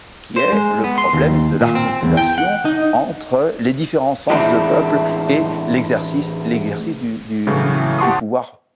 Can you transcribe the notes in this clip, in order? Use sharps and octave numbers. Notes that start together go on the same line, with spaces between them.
C5
G#3
B3
C6
D#2
A#2
C4
E2
G5
F#5
D#4
A2 E3 G#3 C4 D4 E4
A2 C#3 E3 F#3 A3
G4 F#5 A5 C6 C#6 D#6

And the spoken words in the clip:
qui est le problème de l'articulation entre les différents sens de peuple et l'exercice, l'exercice du, du, pouvoir